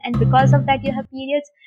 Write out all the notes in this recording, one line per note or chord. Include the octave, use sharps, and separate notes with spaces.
C2
C2
A2
G#1
A3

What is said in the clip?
and because of that you have periods,